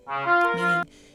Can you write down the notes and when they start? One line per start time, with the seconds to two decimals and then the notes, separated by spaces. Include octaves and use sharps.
0.08 C#3
0.25 F4
0.43 A#4
0.59 F4